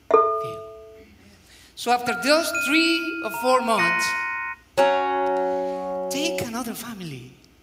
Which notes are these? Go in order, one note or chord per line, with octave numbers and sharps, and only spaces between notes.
A4 E5
F6
F6 D#7
A#5
C6 F#6 A#6 C#7 D#7
F#3 C#4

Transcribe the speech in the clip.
filled. So after those three or four months, take another family